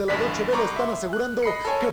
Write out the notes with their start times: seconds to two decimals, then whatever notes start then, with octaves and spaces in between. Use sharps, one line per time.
0.08 A1 D2 G2 B5 F#6 B6
0.53 C2 A#5 B5 C#6 D6
0.76 E5 C6
1.13 F#6
1.43 D#5 B5 C7 C#7
1.65 A4 A#4 C#5 G#5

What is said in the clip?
de la Deutsche Welle están asegurando que